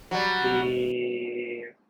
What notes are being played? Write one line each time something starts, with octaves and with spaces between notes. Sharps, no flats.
F#3 G3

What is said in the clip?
И